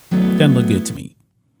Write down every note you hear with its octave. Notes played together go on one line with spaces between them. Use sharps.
F#3 A3 B3 E4